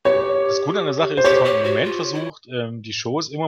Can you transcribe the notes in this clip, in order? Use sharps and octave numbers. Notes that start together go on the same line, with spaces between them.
G4 C#5
C5
G4 C#5
G4
F#4
F4
E4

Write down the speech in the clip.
das Gute an der Sache ist, dass man im Moment versucht, ähm, die Shows immer